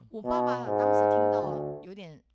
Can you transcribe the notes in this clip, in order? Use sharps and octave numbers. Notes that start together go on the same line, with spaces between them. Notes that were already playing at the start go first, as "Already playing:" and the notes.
B2
G#2
D2